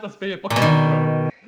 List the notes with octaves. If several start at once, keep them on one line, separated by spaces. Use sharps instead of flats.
A#2
B2
D#3